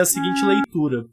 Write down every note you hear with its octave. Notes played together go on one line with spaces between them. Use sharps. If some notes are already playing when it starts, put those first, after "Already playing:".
C#4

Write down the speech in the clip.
a seguinte leitura.